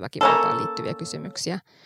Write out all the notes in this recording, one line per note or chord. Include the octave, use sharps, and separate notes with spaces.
A#3 C#4 A4